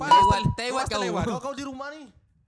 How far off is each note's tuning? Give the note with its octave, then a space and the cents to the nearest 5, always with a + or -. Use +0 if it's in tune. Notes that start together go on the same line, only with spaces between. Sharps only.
B5 -25